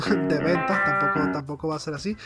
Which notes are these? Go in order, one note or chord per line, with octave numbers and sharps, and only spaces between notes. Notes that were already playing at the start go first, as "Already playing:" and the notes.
F#2
C#2
C4
G3
F#2